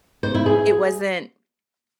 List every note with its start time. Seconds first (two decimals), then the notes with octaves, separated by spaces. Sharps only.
0.23 C5
0.35 E4
0.46 G#4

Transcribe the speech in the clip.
it wasn't